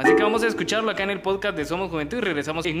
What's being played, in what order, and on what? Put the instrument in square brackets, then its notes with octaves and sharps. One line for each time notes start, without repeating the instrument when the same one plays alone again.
[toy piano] C#4 E4 F4 G#4 A4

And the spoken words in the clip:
Así que vamos a escucharlo acá en el podcast de Somos Juventud y regresamos en